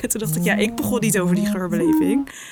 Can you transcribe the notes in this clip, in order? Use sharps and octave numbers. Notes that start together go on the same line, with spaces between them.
D#3
F3
G#3
A#3
G#3
D#3
G#3
F3
G#3
G#3
F4
D#4
C#4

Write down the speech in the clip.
En toen dacht ik, ja, ik begon niet over die geurbeleving.